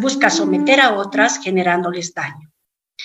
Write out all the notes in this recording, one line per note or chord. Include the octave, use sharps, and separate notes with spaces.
C#4
D4
E4
D4
C#4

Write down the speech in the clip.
busca someter a otras generándoles daño.